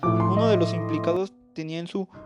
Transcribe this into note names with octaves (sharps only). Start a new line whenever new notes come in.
A2 F3 D6
C6
D#5